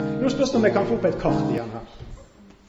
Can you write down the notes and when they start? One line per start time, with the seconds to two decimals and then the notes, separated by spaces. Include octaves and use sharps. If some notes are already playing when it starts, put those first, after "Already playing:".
Already playing: D#2 C#3 G#3 D#4 A#4
0.53 A#2 F#3 A#3 F4
1.27 D#2 C#3 G#3 D#4 G#4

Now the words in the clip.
Nå spørs det om jeg kan få opp et kart igjen her.